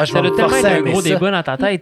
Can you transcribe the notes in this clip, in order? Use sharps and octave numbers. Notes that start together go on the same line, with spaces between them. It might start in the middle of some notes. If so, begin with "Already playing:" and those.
D3 D#4 F4 G4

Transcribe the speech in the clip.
ah, je Ça vais doit me tellement forcer être à un gros ça. débat dans ta tête.